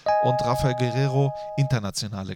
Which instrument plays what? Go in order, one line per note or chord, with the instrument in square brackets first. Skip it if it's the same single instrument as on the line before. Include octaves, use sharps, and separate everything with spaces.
[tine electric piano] D#5 G#5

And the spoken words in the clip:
und Rafael Guerrero internationale